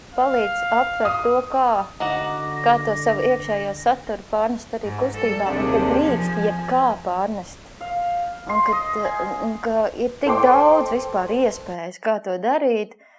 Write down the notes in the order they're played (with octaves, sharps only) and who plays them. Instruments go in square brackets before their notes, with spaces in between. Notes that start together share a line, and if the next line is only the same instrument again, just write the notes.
[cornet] F5
[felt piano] D#6
[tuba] D3 [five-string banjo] D#4 F#4 F#5 [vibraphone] D6 [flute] A#6
[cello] G#2
[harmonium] G2 [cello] A4
[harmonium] D#2 D4 G#4 [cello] C3
[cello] F3 [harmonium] G#5
[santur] F5
C6
D#5
G#5
[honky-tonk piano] A4 C5 G5 C6 D6